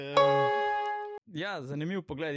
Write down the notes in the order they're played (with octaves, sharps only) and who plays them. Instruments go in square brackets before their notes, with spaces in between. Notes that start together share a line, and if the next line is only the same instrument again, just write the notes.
[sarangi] G#4 [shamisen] C#5